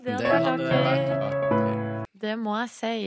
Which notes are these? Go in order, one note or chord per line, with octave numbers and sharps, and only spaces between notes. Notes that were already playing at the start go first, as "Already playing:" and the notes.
C#5
E3 E5
C#3 C#5
C#4 E5
C#5
C#5
A2 B4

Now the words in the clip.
Det hadde, Det vært, hadde artig. vært artig. Det må jeg si.